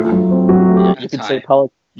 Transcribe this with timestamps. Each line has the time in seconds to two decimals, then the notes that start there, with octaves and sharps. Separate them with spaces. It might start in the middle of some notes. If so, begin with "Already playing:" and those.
Already playing: A3 F4
0.12 F#3
0.31 C4
0.49 F#3 F#4
0.68 A3
0.76 G4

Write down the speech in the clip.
kinda, yeah, you That's could say high.